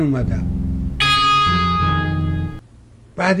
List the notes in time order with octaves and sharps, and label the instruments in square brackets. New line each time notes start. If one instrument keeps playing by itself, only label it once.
[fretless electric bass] F#1 C2 F2
[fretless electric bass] C#3 [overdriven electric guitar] G#4
[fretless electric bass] F2 F3 F#3
F2 B2 D#3